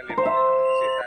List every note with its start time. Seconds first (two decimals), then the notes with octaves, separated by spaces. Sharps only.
0.10 A#5
0.18 C5
0.25 E5